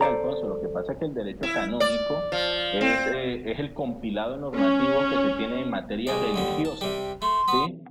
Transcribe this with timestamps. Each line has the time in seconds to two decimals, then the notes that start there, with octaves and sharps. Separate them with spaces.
0.01 A4 C5 D5 A#5
1.43 E4
1.80 D5
2.32 F3
2.81 C4
4.56 C#4
6.07 C2 G#3 D5
6.34 D#2 D3 G3
6.65 A5
6.81 C3 G3
7.22 A3 C6
7.48 B3 B4